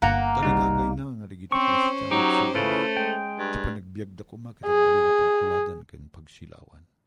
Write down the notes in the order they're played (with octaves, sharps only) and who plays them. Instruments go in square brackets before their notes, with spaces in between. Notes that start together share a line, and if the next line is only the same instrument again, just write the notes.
[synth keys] G1 F#5 A#5 [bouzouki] A#3
[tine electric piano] C2 G3 D#4
[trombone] C4 [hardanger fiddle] C#4 C5 [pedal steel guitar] C#6
[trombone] F#3 [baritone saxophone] D#4 [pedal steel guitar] G4
[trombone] C#3 [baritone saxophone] A3 [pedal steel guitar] E4 F4 B4
[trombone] G#3 [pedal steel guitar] G5
[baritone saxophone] G2
[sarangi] G#4